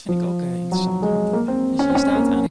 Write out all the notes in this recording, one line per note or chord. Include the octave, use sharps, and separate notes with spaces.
F3
F#3
G#3
A#3
C4
C#4
C4
C#4
A#3